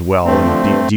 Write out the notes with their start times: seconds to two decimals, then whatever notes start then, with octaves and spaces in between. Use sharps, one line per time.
0.24 G2 A3 C4
0.43 D3 F3
0.62 G2